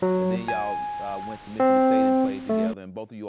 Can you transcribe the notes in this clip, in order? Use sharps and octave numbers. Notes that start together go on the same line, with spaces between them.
F#3
G#5
C4
A3